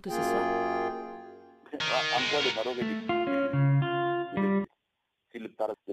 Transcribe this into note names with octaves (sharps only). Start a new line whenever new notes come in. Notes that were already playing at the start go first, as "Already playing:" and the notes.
F#2 A#3 F4 G#4 G5
D#3
G#3 C4
B3 A#4
A3
F4
C#4
C#3
F4
G3